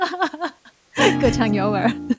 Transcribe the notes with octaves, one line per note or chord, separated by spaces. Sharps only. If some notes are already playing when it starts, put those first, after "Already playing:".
F2 C3 A#3 D4 G#5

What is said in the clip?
各唱幼儿